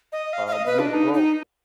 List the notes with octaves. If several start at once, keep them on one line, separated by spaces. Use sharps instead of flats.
D#5
F5
F5
D#5
B4
D4
D#4
D#4